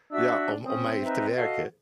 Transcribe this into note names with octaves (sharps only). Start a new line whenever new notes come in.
D4 F#4 E5 E6
C4 C#4 D#6
D#4 B4 E5
F#4 A4 D#5 F5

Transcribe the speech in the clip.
ja, om, om mee te werken.